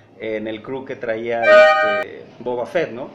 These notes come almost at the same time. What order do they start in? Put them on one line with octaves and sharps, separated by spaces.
G5 D#5 F#6